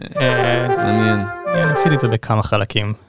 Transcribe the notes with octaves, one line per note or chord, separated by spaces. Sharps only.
D5
C5
A4
G4
F4
G4
F4
D5
C5
A4
G4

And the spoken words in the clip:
אה, מעניין. אני אני עשיתי את זה בכמה חלקים.